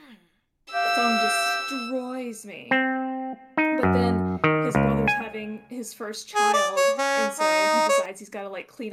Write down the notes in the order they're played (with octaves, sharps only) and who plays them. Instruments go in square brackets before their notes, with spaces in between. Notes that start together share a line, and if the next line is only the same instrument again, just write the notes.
[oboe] G4 [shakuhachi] F5 [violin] E6
[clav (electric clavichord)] C4
D#4
F#2
D#3
C#2
G#5
[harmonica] G#4
D5
C#5
C#4
D#4
C#5